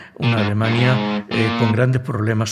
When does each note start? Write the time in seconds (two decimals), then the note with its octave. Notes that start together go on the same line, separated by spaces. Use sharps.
0.23 A#2
0.37 G#2
0.64 G2
0.71 A#2
0.78 G#2
1.31 A#2